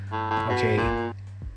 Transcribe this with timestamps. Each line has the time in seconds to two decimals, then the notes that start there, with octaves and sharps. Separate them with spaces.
0.12 A2
0.30 A2
0.49 B2
0.77 A#2